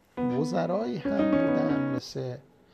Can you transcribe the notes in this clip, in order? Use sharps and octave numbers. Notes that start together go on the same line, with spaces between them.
B3
C#4
D#4
C#4
B3
C#4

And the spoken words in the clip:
وزرایی هم بودن مثل